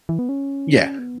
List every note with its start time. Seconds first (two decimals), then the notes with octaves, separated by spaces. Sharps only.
0.09 E3
0.19 B3
0.29 C#4
0.99 B3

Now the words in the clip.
Yeah.